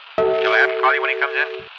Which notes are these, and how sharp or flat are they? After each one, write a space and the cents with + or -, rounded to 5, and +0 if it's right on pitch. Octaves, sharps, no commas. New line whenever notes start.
F#4 +45 A4 +25 E5 -40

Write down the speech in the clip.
Shall I have him call you when he comes in?